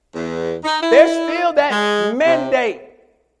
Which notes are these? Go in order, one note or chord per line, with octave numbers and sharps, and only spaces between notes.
E2
D#4
E4
G#3
C3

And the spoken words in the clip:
There's still that mandate